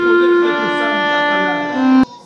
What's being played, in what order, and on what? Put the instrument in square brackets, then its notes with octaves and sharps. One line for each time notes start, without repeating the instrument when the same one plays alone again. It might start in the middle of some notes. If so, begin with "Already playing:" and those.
Already playing: [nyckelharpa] F4
D4
C4